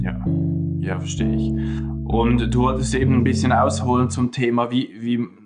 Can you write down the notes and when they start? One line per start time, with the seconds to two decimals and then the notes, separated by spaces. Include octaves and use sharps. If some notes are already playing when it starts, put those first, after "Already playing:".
Already playing: A1 A2 F#3 B3
0.26 F#2 C#3 E3 C#4 E4
1.18 C#2 C#3 A3 E4
2.10 B1 B2 A3
3.01 F#2 C#3 A3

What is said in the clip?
Ja, ja, verstehe ich. Und du wolltest eben ein bisschen ausholen zum Thema, wie, wie